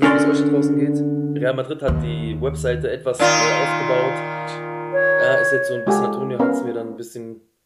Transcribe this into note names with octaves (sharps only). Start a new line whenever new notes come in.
D3 C#4 A#4 D5 C6
D#2
A#2 D#3 F4
C#5
G#3 F4 G4 A4 F#5 G#5
B3 C#4 A#4 B4 F5 A#5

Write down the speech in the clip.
nicht, wie es euch da draußen geht. Real Madrid hat die Webseite etwas neu aufgebaut. Ja, ist jetzt so ein bisschen, Antonio hat es mir dann ein bisschen